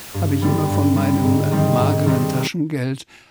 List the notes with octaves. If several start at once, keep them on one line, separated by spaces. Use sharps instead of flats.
G2
D3 G3 B3
G2
D3 G3 B3
G#2
D#3 G3 C4 D#4
G#2
D#3 G3 C4 D#4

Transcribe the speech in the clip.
habe ich immer von meinem äh, mageren Taschengeld